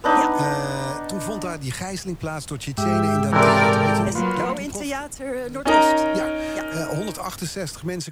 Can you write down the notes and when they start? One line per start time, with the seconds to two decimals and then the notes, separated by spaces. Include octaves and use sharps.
0.04 B3 D4 D#4
2.78 G#2 G#3 G4 E5
3.33 C3 E3 A4 A#4 D5 G5
4.15 F#3 A#3 F4 B4
5.65 C#4 D#4 A#4 A#5